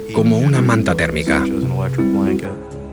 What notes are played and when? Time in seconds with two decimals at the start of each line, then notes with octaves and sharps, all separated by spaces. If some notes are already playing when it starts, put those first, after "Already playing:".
Already playing: A4
0.18 E3
0.54 G3 C4 E4
0.90 E3 B4
1.27 G3 C4 E4
1.63 C3
1.99 G3 C4 E4
2.27 F#4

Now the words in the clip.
como una manta térmica.